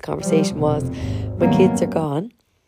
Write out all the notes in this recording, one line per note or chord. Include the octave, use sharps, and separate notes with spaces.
F3 G3
F1 F2 B2
G#1 D#2
D#3 F#3 G3 A#3 B3 C#4
F#2